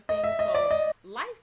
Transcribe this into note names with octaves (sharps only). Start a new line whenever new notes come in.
D#5
E5
D#5
D5
D#5